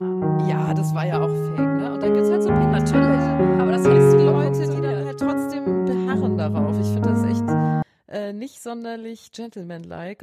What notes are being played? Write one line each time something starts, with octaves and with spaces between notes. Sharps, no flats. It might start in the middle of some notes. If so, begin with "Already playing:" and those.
Already playing: F#3
D#3
D#3
G#4
C#4
G#3
D#2
C#4
F#3
C#3
C#3
G#4
C#4
F#3
G#2
G#2
A#3
D#3